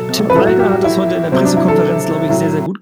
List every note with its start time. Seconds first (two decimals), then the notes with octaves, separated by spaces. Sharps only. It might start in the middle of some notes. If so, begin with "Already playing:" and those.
Already playing: B2 F#3 A4
0.30 B4
0.35 A2 F#3 A4
0.47 F#4
0.59 G4
0.71 F#4
0.84 E4
1.32 C3 F#3 C4
1.45 D4
1.57 E4
1.68 A4
2.29 A2 F#3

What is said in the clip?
Ja, Tim also Walter hat das heute in der Pressekonferenz, glaube ich, sehr, sehr gut